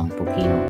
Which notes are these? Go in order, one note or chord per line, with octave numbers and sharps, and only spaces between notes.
B3 D4
C4 E4
E4
D4 F#4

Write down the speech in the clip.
un pochino.